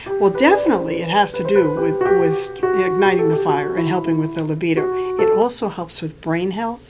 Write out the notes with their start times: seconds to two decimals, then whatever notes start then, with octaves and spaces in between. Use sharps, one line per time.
0.06 G4
0.35 B4
0.54 D5
0.63 C5
0.91 B4
1.34 B4
1.45 C5
1.55 B4
1.77 G4
2.01 F#4
2.05 G4
2.63 F#4
3.05 G4
3.19 A4
3.33 G4
3.48 F#4
3.77 E4
4.05 E4
4.77 F#4
5.19 A4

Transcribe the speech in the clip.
Well, definitely it has to do with with igniting the fire and helping with the libido. It also helps with brain health.